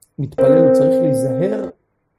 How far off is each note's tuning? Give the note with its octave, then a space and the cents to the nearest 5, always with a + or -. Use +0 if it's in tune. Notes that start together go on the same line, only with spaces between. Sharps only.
C4 +0 A#4 -10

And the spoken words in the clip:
מתפלל, הוא צריך להיזהר